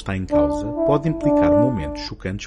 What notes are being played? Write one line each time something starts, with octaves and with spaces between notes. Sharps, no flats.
D4
E4
D4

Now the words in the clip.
está em causa pode implicar momentos chocantes